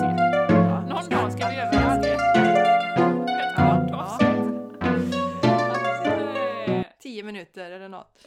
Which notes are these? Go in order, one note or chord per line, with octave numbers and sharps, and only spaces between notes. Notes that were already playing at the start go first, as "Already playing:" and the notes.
Already playing: G#2 F3 B3 F4 F#5
F5
D5
G#2 F3 A3 F4 C#5
G#2 F#3 B3
F5
C#2 B2 G#3 C#4 F5
D5
F5
C#3 F3 A3 F4 F#5
F5
D5
F5
F5
C#3 F3 B3 F4
F#5
F#5
F#2 D3 F3 B3 F5
A2 G#3 B3 D4 D5
F#2 F3 B3
C#5
B2 A3 D4 F4 D5
D5
C#5
F5
A2 G#3 D4 D5
C#5
B2 F#3